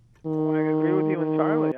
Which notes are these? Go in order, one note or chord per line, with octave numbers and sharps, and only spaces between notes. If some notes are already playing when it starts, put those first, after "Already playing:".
D#3
D#3